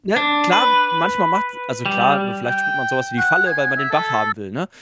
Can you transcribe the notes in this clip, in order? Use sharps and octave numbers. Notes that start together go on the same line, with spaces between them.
D4
B4
G3
G5
F#5
G#5
E5
A4